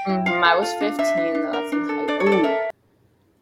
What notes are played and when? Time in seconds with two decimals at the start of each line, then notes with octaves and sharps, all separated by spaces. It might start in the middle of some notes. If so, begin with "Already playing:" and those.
Already playing: G5
0.09 E4
0.26 F4 F5
0.45 A4
0.62 F4
0.80 D4
0.99 D4 E5
1.17 D4
1.35 D4
1.53 A#4
1.72 D4
1.89 A4
2.08 D4 D5
2.20 C#5
2.26 A4
2.32 D5
2.43 A#4 E5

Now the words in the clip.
mm-hmm, I was 15. That's in high. Ooh.